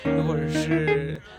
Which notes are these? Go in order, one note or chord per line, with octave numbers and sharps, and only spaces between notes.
D#2 D#3 A#3 C#4
D#4
E4
G#4